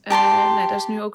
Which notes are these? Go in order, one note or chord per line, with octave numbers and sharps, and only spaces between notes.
G4 A5 A#5 C6